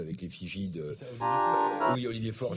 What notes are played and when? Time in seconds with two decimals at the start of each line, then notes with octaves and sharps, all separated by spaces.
1.21 D4 F4 G4 G#5 A#5
1.80 E4 B4 C#5 E5 A#5 F6